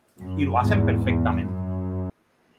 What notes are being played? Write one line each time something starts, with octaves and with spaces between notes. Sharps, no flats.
F#2
E2 G#2
E2
F#2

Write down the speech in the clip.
Y lo hacen perfectamente.